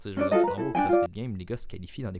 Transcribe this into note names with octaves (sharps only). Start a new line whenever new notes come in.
C#4 D4 D5
F4 F#4 A4 D#5
B4 A#5
E4 A4
D4 D#4 G5 G#5
F4 D5